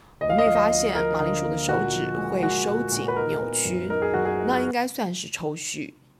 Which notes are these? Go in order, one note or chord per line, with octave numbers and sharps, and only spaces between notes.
D2 D#5
F5
D#5
F3 F5
D#5
D2
F3 A#4
D3
A#3
A#2 F#4
F3
G#3
G#3 F#4
A#2
A#2
B4
D#4 A#4
B3
F#2
D#4 A#4
G#4
F#2 F#4
G#4
D#4